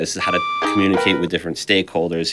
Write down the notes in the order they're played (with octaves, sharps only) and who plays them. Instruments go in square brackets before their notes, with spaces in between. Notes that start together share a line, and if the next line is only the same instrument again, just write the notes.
[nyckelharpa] D6
[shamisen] D#4 G4 G#4
[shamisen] A#3 G5 [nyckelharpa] A#4 B4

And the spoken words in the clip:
This is how to communicate with different stakeholders.